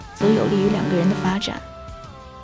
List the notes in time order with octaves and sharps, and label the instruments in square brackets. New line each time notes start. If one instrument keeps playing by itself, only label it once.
[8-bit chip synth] D3 F#3 G3